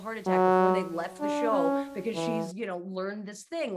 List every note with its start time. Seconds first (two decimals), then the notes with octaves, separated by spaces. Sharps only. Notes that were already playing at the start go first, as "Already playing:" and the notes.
0.26 F#3
1.20 D4
1.51 C#4
2.15 E3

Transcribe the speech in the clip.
heart attack before they left the show because she's you know learned this thing.